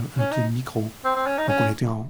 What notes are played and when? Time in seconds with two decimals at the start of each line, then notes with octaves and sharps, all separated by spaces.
0.17 C#4
0.32 D#4
1.04 C4
1.15 C4
1.26 C#4
1.38 D#4
1.48 C#4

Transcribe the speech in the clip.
un, pied de micro. Donc on était